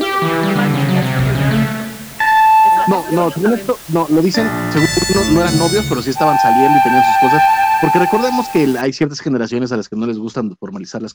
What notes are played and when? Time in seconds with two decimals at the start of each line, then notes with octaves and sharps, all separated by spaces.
0.01 G4
0.22 E3
0.43 G3
0.56 D3
0.74 C#3
0.89 F#3
1.02 C3
1.19 A#1
1.35 C#3
1.51 A3
2.20 A5
4.34 A#1 D4 A6
4.77 G#1 A5 B6
5.17 C#2 A2
5.46 D2 C#3 F#5
6.15 G5 A5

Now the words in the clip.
lo formalmente antes de que llegara el doctor. Eso, No, eso no, lo según esto, no, lo dicen, según no, no eran novios, pero sí estaban saliendo y tenían sus cosas, porque recordemos que el- hay ciertas generaciones a las que no les gustan formalizar las